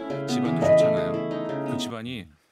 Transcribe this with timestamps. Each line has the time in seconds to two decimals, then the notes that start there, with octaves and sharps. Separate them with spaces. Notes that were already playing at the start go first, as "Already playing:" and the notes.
Already playing: A3 C#4 E4
0.10 C#3
0.28 B3
0.45 E3
0.62 B4 D#5
0.80 A3
0.97 G#4
1.14 E4
1.31 D#4
1.49 C#3
1.66 B3